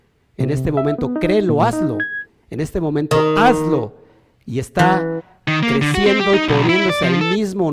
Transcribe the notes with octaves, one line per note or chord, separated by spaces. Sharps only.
C3
E5
B3
D#4
A#2
D#4
G#6
D#3
E3
D#3
A#3
D3
F#4
C4
G4
D#4
B1
E4
D5
F3
A4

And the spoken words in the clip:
En este momento, créelo, hazlo. En este momento, hazlo y está creciendo y poniéndose al mismo